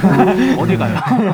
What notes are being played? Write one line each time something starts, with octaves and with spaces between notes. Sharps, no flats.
G#3
C#3
F#3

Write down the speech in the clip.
어디 가요?